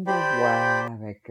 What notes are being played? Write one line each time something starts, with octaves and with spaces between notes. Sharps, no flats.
G4 C5 D5 G5 B5